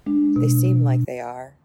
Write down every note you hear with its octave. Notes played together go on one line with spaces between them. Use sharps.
G#3 D4
B2
B2